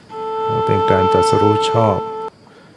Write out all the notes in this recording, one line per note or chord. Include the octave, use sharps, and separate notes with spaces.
A4